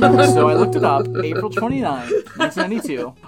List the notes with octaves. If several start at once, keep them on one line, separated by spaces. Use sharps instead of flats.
A#2 F#4